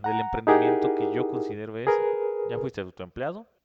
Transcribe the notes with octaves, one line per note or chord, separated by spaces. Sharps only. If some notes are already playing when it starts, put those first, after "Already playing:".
F#5 A#5
D#4 E4 G4 G#4 A#4 F#5
G#4 A#4 B4